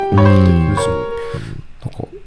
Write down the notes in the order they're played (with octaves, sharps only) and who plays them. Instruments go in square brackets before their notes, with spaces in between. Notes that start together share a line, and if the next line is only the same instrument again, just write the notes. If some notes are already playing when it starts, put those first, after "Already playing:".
Already playing: [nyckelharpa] G4 [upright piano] G5
[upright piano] C#5
C5
[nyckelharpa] A#4 [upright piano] C#5